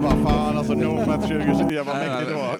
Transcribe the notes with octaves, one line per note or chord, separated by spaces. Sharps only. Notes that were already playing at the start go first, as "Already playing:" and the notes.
Already playing: E1 E2 D3
A3
B1 A3
A2 F#3
C#2
C#3 E3 G3